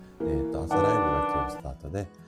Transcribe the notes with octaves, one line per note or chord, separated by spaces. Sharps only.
E3 A#3
D#3 D4 B4 F#5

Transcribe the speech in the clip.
えっ、ー、と、朝ライブが今日スタートで、